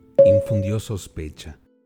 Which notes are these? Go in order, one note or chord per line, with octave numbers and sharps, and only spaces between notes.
C#5